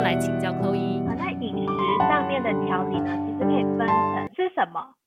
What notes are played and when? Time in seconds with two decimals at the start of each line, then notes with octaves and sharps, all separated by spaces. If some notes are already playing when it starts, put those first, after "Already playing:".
Already playing: E2 B2 G3 D5 E5 F#5
0.11 E2
0.59 B2 G3
1.06 F#2
1.53 D3 G3
1.68 D6
1.79 C6
1.88 B5
2.00 F#2 F#5 A5
2.47 D3 G3
2.94 G2
3.41 D3 G3
3.88 G2 A5 C6